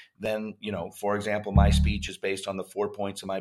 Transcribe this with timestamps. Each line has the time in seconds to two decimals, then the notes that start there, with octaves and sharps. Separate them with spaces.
1.55 D1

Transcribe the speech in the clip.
Then, you know, for example, my speech is based on the four points of my